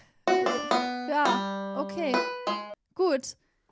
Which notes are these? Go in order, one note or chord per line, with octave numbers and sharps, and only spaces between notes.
F#4
D4
B3
G3
B4
G#3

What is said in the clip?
äh, ja, okay. Gut.